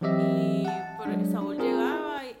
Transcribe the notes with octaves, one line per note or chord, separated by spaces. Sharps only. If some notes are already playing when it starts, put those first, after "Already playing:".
E3 F#3 C4 G4 D#5 E5
F#5 A5
F#3 G#3 D4
D4
C4 F4 G#4 A#4
E4